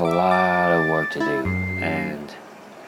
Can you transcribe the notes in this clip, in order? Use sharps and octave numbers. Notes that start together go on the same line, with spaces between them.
E5 D6
D6 A6
E4 A6
F#2 C7